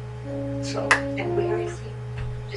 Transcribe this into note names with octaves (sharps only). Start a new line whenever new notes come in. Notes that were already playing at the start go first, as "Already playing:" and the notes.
G#2 G#3 C#4
G#2 G#3 C#4
F#2 C#3 G#3 F4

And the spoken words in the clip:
So And where is he?